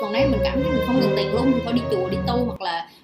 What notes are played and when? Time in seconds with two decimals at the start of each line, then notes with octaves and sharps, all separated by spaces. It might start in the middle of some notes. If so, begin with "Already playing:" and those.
Already playing: C#5
0.19 C2 B2 F#3
0.57 D#2 D#3 F#3 C5
0.94 D#2 D#3 G3 B3
1.32 E2 C3 E3 C5
1.69 F2 C3 D#3 C#5
2.07 D#2 C#3 F#3